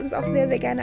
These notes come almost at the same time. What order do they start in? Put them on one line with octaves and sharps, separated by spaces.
D3 F#3 E4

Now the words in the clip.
uns auch sehr, sehr gerne